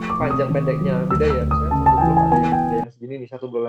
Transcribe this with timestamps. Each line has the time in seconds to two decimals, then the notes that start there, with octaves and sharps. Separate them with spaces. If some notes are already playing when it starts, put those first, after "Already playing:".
Already playing: F3 A3 C#6
0.10 D6
0.20 C3
0.31 D#6
0.50 D#3
0.81 F#3
1.10 D2 E6
1.30 E6
1.40 D2
1.51 D#6
1.71 C#3 A5
1.86 A5
1.97 G5
2.01 E3 G#5
2.17 G#5
2.32 B3 G#5
2.52 G5